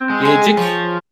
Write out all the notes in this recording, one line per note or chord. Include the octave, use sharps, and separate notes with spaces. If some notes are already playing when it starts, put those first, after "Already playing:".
Already playing: C4
G#3
G#3 G#4
F3 C#5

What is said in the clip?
gelecek